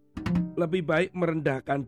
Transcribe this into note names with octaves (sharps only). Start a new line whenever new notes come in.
D#4
F3
D#4